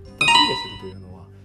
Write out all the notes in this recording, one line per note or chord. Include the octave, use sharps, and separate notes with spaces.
D#6
A#5
B5